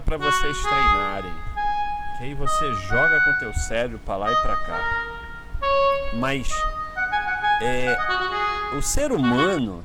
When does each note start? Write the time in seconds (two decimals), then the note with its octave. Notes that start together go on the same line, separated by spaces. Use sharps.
0.21 F#4
0.65 G#4
1.57 G#5
2.46 D#5
2.91 F#5
4.26 D#5
4.72 A#4
5.62 C#5
6.52 D#5
6.97 F#5
7.12 G#5
7.27 F#5
7.43 G#5
7.87 F#5
7.99 D#5
8.09 F#4
8.21 F#4
8.32 G#4
9.23 F#4
9.37 F#4